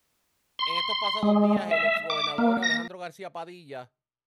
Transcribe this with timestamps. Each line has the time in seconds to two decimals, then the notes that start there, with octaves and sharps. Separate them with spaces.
0.59 C6
1.23 G#3
1.71 E5
2.10 D6
2.38 A#3
2.63 A#6